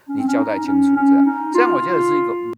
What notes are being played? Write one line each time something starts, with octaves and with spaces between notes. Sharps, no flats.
C#4
C4
C#4
D#4
C#4
C#4
D#4
F4